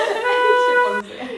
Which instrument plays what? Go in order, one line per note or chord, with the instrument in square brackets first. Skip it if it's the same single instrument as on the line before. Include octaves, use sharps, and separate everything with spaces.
[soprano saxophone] B4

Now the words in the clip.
I się poluzuje.